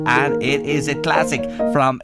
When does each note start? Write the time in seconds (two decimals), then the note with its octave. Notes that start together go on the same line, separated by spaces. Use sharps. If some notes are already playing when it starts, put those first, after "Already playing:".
Already playing: D#3
0.16 G#4
0.26 A#3 A#4
0.48 G#4
0.70 D#3 G#4
0.93 A#4
1.15 A#3 C5
1.38 C#5
1.59 A#3 D#5